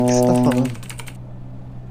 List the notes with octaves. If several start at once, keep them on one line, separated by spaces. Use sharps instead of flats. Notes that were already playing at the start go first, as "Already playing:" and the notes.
Already playing: B2